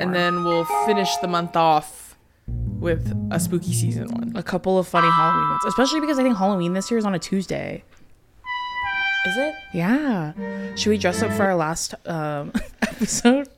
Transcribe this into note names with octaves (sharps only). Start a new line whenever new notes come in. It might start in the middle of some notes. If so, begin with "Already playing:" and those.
D#6
A#5 C7
G#4 F5 G#5
A5
A#1
G2
A#1
G#2
F3
A#2
A#3
B5 C6 D6 E6 G6
B5
G5
G3 A#4
F#2
G#2 F#3 E4 A4